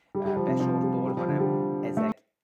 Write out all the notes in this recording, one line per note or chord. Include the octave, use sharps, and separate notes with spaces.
G3
G3
F3
C3
F3
G3
G3
F3
D3
G3
A3